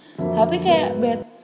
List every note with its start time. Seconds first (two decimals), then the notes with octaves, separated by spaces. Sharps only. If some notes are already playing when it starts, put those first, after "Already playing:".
0.18 F2 D3 F#3 A#3 E5
0.65 G#2 D#3 F#3 B3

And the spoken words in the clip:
Tapi kayak bet